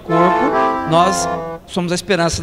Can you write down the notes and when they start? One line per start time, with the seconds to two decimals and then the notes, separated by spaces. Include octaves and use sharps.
0.09 E3 F4 A4
0.30 A3
0.52 C4 E4 G4
0.73 F2
0.95 F2 F4
1.17 E3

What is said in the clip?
corpo, nós somos a esperança